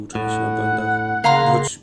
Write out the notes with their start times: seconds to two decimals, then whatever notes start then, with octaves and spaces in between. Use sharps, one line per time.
0.15 A2 F#5
1.24 C#3 A#3 F5 A#5 C6